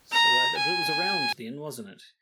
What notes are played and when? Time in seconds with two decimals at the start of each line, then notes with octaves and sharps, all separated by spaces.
0.12 A#5
0.57 G#5